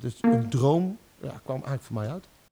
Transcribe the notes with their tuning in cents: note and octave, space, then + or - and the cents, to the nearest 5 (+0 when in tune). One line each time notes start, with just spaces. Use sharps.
A#3 -5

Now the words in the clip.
Dus een droom ja, kwam eigenlijk voor mij uit.